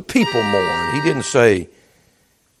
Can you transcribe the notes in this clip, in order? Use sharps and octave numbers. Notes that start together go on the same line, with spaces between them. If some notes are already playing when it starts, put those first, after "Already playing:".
G4 A#5